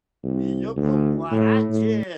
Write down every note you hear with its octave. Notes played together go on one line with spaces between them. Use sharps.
C2
D2
A2
A2